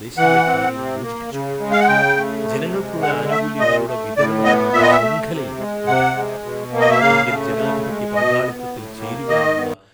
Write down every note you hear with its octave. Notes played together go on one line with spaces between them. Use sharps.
E3 F#5
C4
C3
A#3
C#3
G#3
F5
F#5
C#3 G5
A3
C3
G#3
D3 F#5
A3 E5
A#2 D#5
A3
A2 D5
B3 D#5
A#2 E5
D#5
E5
A3
C3
G#3
C3 F#5
G#3
B2
A#3
D#5
E5
C#3 F5
A3
C#3
G#3
B2 D#5
B3
A2
A#3
D#3 D#5
B3